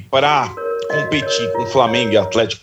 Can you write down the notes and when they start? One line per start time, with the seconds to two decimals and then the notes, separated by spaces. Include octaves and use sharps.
0.25 F#4
0.57 A#4 C#5
0.90 F#4 D#5
1.22 A#4 C#5
1.55 F4
1.87 A#4 C#5
2.20 F4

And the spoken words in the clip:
para competir com Flamengo e Atlético,